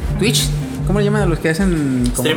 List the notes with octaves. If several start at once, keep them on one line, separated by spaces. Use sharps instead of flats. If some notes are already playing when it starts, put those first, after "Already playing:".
Already playing: D2
D3
G#3
D3
C4
D2
D2 C4
D3
D3
D2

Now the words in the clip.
Twitch. ¿Cómo le llaman a los que hacen como ¿Streamers?